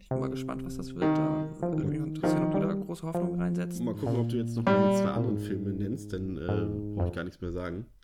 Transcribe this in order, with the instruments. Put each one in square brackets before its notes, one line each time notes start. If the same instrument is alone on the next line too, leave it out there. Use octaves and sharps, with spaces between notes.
[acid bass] C3
[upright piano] D#3
[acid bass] F3
D#3
D3
D#3
[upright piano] D#3 [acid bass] F3
[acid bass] G3
F3
G#2
A#2
[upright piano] G3
[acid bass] A#2
G#2
G#2
F2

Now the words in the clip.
Ich bin mal gespannt, was das wird. Da würde mich interessieren, ob du da große Hoffnung reinsetzt. Mal gucken, ob du jetzt noch meine zwei anderen Filme nennst, denn äh, brauche ich gar nichts mehr sagen.